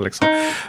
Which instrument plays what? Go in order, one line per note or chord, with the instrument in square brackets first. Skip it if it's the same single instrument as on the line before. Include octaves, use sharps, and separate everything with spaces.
[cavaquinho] D#4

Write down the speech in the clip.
Liksom.